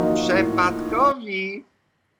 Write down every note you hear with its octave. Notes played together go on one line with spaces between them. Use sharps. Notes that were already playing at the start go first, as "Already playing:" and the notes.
Already playing: F3 A#3 D#4 F#4
A2